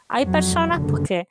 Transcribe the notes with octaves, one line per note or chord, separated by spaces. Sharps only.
F2 F#3
F#1 D3